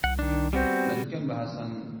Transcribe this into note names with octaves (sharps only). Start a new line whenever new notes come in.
C2 F#5
D#3 D4
G3 B3 C4 F#4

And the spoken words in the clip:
Lanjutkan bahasan